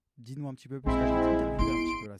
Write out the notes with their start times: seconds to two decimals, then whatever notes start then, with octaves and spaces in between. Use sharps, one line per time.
0.86 A#1 G#3 C4 E4
1.58 B3 E4 C6 D7